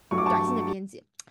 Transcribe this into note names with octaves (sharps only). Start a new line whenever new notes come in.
G2 F#3 A3 C#6
D6
A5 C#6